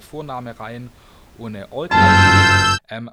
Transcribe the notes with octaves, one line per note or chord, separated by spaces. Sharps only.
F#1 G2 F4 A5 E6 G6